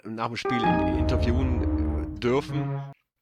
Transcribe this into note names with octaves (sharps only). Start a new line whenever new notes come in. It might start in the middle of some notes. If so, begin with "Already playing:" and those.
G4
G#1 F2 D#4 G#5
D2
C#3